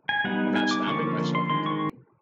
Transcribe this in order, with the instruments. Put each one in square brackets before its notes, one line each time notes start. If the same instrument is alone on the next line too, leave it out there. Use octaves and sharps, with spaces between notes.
[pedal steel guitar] G#5
G3 B3 D#4 F#5
G#5
D6
D3 F3 A#3 C#4 C#6
C6
D#3 G#3 C4 C6
C#6